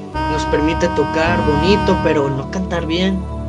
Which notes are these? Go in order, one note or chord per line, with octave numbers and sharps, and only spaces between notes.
C2 D#4
C2 A2 G3